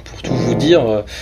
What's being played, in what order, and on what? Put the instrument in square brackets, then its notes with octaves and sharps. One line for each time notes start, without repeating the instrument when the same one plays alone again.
[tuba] F#1 [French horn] G#2 [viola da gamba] C3 F3 [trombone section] E3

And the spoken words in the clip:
Pour tout vous dire, euh,